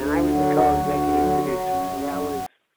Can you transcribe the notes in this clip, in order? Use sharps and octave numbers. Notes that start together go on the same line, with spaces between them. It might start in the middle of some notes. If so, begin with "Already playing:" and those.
Already playing: D2
D3
F#4
F#3
D2 F#4
D2
D3
F#3
F#3
F#2
F#2
F#3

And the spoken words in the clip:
And I was the co-executive producer, so that was